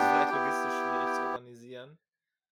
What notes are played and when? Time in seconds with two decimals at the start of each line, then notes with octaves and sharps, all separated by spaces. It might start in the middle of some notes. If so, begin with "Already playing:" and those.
Already playing: B3 D4 G4 G5
0.30 B3 E4 G4
1.06 G5